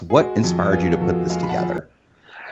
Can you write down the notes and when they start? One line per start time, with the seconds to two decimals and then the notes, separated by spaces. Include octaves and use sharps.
0.10 G#4
0.15 G#3 F#4
0.43 F2
0.72 B3 F4 G#4
1.01 F2 F#4 A4
1.30 G#3 F5 G#5
1.43 B5
1.49 F#5 A5
1.59 F3